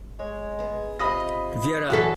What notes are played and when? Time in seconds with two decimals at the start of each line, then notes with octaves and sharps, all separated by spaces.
0.19 G#3 C#5
0.59 B3 G#4
0.99 C3 F4 D#5 B5 D#6 A#6
1.90 F#2 E3 C#4 E4 F#4 A4 B6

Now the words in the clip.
Вера,